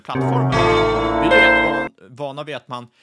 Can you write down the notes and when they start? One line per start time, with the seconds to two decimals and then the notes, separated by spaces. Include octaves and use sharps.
0.15 B1 F#2 C3
0.52 A1 D#3 F3 A3
0.92 D3 A#3 E4
1.31 C5